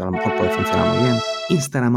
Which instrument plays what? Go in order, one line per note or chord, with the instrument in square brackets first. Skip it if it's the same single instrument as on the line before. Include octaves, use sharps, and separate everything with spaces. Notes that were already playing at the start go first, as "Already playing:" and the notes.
[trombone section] A3 [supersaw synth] F#4
[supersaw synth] E5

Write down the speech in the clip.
a lo mejor puede funcionar muy bien. Instagram